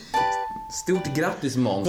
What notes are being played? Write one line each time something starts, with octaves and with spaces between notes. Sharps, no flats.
G4 B4 D5 A5
G4 B4 D5